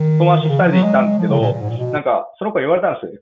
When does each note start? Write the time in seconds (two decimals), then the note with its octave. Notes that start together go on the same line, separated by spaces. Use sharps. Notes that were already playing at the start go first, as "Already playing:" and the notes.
Already playing: D#3
0.42 D#3
0.50 C#3
0.61 F3
0.72 F#3
0.84 G#3
1.18 F3
1.29 C#3
1.40 A#2
1.52 A#2
1.61 G#2
1.69 A#2
1.78 B2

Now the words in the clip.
友達二人で行ったんですけど、なんか、その子言われたんですよ。